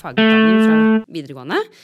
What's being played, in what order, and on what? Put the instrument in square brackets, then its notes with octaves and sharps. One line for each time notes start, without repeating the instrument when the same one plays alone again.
[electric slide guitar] A3